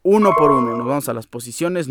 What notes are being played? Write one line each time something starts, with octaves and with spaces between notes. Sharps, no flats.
A#4 E5 C6 C#6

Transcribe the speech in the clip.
uno por uno. Nos vamos a las posiciones.